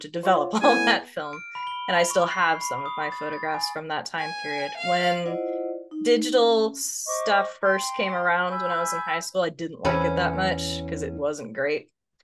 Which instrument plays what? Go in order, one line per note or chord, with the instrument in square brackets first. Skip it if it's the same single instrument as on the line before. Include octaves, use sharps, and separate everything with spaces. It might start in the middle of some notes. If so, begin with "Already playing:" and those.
[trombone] F4 [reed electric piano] C5 C#5 F#5
[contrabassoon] A2 [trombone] B3 [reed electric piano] G#4 [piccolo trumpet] G#5
[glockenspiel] F6
D7
B5
G7
F7
C#6
C7
B5
D#6
A6
A6
G#5
[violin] G#5
F5
[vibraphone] E4 F4 C5 D5 D#5 F#5
D#4
C#4
[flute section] C5 D#5 C#6 D6
G5 A#5 C6
G#5 B5 E6 G6
[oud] E2 C#4 B4